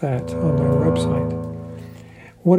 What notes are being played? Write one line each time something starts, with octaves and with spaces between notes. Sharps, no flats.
E2 A2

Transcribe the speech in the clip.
that on my website. What